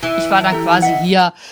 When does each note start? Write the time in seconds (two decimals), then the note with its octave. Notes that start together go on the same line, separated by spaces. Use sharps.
0.03 E3
0.30 A5
0.50 G4 A4 A#5
0.82 D#5 E5 F#5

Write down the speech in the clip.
Ich war dann quasi hier